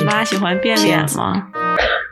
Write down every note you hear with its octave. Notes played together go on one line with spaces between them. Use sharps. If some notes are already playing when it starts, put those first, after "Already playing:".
Already playing: D5
C5
D#4
A#2 F3 D#4